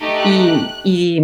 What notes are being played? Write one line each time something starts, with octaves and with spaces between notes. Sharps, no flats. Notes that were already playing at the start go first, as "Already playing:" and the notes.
Already playing: A3 D#4 G4
F#6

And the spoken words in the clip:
y,